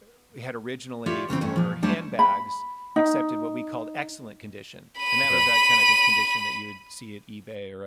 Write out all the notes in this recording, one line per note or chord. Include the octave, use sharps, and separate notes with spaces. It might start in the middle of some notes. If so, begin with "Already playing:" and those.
E4 F4 G4 C#5 D5 E5
E2 C#3 E3 C4
G2 A3 C#4
A#2 F3
F#3 G3 A3 D4 C5 C#5
B5
D#4
B5 D#7